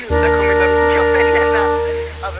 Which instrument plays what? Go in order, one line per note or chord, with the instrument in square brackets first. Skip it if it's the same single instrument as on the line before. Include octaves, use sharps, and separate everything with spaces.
[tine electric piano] D#2 [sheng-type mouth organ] D4 [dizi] A#4